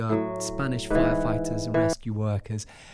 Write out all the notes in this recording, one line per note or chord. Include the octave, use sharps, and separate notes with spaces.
A2 F#3
G#2 E3 B4
E3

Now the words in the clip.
are Spanish firefighters and rescue workers,